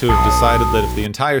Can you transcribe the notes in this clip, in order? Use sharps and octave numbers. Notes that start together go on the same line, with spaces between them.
B1 A5 D#6